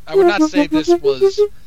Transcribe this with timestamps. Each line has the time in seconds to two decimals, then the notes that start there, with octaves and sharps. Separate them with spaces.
0.14 G4
0.22 F4
0.38 D#4
0.55 D4
0.71 D#4
0.87 F4
1.04 G#4
1.21 G4
1.38 G#4